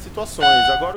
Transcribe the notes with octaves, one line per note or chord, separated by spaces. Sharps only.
F#5